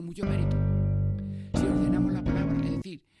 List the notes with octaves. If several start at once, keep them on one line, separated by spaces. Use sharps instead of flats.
G1 G3
F1 B1 C#4 D4
G#1 A#2 C#4